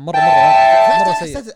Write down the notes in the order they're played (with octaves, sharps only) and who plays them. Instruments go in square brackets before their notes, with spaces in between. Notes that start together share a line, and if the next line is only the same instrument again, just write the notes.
[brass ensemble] E5 [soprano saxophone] G5 [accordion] A5